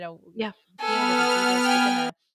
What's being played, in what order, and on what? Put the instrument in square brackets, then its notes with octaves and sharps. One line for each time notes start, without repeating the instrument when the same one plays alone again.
[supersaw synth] B3 F6 [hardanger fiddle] A4 G#5
[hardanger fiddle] G5 G#5